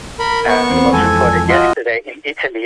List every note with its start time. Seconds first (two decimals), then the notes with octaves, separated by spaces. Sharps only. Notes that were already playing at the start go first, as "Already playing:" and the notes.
0.19 A#4 B5
0.48 B3 C#6
0.70 E2 C4
0.93 F2 E3 G#3 A4 G#5
1.49 F4 F#4 D#5